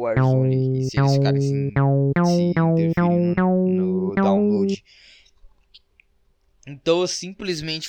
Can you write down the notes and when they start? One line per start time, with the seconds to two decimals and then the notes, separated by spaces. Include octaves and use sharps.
0.17 C3
0.97 C#3
1.76 C#3
2.16 F3
2.57 E3
2.97 F3
3.37 F#3
4.17 G3
4.37 G#3
4.56 G3